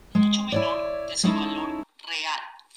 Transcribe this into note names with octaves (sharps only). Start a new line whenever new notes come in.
G#3
E4 C#5 D5
G#3 C#4 D#4 E4 A4